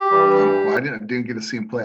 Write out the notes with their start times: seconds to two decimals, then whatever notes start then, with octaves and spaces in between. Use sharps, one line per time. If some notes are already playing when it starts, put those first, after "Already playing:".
Already playing: G4
0.11 G2 E3 G3